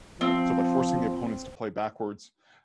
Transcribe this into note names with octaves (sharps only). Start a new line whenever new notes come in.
F3 C4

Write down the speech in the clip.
So by forcing the opponents to play backwards,